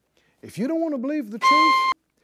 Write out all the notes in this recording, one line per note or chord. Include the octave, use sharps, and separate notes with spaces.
C6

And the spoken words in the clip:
if you don't want to believe the truth,